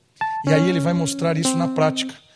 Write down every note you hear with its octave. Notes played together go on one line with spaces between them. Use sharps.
A5
C#4
C4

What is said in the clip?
E aí ele vai mostrar isso na prática,